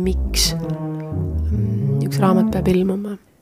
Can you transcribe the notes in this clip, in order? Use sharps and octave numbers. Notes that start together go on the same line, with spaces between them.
C2
G#1
E3
D#3
F#2
D#2
A2
C#3
C#3
A3
D2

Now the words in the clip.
miks mm, üks raamat peab ilmuma.